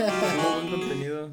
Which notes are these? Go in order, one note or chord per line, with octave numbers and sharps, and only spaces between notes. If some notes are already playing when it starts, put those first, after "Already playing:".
Already playing: D#4
F#3 F4 G4
D3 G4 A4
D#4 F#4 G#4
B3
F#3
G#4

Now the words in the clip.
Sube buen contenido.